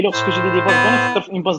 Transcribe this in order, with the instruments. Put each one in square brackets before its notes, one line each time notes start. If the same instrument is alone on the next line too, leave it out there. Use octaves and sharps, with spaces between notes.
[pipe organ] A2 C5
[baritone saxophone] B3